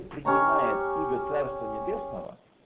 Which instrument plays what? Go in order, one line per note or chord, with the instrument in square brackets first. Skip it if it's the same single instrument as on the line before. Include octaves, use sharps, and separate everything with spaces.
[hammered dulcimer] C#4 G4 C#5 A#5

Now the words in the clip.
принимает иго Царства Небесного,